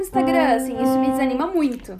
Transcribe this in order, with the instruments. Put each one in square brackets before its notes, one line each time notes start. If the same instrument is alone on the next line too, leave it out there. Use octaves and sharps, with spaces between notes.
[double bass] C4
C4